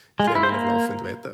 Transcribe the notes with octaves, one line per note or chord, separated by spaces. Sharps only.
G#3
F4
E4
C5
A#3